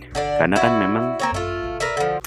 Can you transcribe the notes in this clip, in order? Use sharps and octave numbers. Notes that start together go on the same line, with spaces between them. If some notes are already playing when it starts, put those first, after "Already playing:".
D3 D4 D5
E4 F#4 D5 E5
A#3 C4 C#5
A3 F4
A#4 B4 D5 E5
D3 F3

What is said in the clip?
Karena kan memang